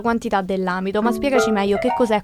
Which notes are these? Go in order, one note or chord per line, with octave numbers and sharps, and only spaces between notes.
A3 F#4
A4 E5 F5 G5 D#6 F6
D5 E5 F5
F#5 G5 A#5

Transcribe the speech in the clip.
quantità dell'amido. Ma spiegaci meglio che cos'è